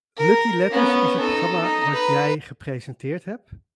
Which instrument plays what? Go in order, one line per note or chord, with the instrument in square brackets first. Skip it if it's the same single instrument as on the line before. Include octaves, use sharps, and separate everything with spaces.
[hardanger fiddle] A#4
B3 C#4
D#4 A4
D#4
B4